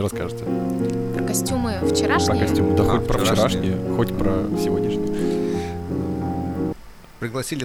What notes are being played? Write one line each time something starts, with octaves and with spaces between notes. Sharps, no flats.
A#2
F#3 C4 F4
A#2
F#3 C4 F4
F2
D#3 A#3 C#4 G#4
F2
D#3 A#3 C#4 G#4
A#2
F#3 C#4 F#4
A#2
F#3 C#4 F#4
G#2
F3 C4 F4 G#4
G#2
F3 C4 F4 G#4
F2
C3 D#3 F#3 C#4
F2
D#3 F#3 C#4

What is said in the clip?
расскажете. Про костюмы Про вчерашние? костюмы, да, А, хоть про вчерашние? вчерашние, хоть А. про сегодняшние. Пригласили